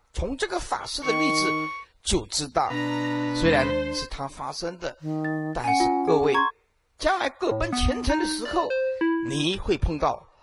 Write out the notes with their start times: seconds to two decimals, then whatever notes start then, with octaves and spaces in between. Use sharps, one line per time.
1.03 D#3 C#6
2.70 B2 D4 B4 A#5
3.44 D#2 G#3 C5
5.01 D#3
5.25 A6
5.64 C#4 F#5 G#5
5.80 F4
6.08 G#4
6.34 A#5 C6 C#6 G#6
7.51 A2
7.73 B3
8.10 D#4
8.45 D5
8.70 C5
9.01 E4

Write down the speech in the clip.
从这个法师的例子就知道，虽然是他发生的，但是各位将来各奔前程的时候，你会碰到